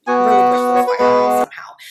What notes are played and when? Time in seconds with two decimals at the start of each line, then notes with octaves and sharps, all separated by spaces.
0.07 B3 F#4 G#5
0.30 F#5
0.53 F#5
0.75 C#5
0.87 B4
0.98 G#3 B3 F#4 B4